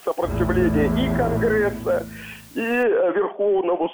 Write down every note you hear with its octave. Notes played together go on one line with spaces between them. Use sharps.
A#1 E2 A2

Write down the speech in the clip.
сопротивление и Конгресса, и Верховного